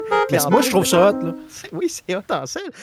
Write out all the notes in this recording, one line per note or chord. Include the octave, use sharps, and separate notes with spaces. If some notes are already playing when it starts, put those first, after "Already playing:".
Already playing: A4
G#4 A#4 C5
C4
C4 A4 B4
C4
D#4 A#4 C5
C4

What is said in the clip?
mais moi, je trouve ça hot. Là. Oui, c'est hot en scène.